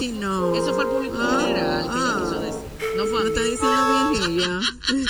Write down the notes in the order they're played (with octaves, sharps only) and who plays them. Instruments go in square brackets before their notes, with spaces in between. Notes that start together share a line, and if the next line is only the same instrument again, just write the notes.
[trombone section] C4 G#4 A#4 C5
F3 G3 A#3 C4 C#4 F4
F2 G#2 B2 D#3 A3 C#4
[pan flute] A4
[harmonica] C#5 A5 E6